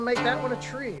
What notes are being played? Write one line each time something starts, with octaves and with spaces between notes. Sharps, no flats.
D3 F3 A3 C4 D4 F5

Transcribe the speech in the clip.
make that one a tree,